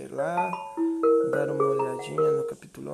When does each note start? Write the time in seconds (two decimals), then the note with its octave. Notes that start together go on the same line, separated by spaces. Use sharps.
0.18 C#5
0.37 A5
0.53 B5
0.77 E4
1.03 A#4
1.20 C5
1.33 C5
1.60 G#4
1.79 A#5
1.99 F#5
2.18 A#4